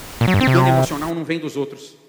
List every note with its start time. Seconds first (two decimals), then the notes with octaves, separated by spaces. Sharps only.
0.21 A#2
0.28 F#3
0.34 G2
0.41 C4
0.47 C3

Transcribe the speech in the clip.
O dano emocional não vem dos outros.